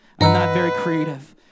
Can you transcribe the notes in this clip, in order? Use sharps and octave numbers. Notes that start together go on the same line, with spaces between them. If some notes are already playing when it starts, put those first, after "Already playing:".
G2 E3 B4 D#5 F#5 A#5 E6